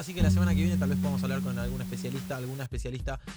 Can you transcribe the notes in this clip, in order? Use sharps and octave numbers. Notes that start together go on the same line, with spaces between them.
F#2 F#3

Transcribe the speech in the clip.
Así que la semana que viene tal vez podamos hablar con algún especialista, alguna especialista